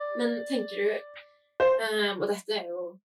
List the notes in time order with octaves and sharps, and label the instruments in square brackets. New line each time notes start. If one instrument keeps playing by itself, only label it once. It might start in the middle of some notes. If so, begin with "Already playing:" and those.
Already playing: [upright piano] D5
C5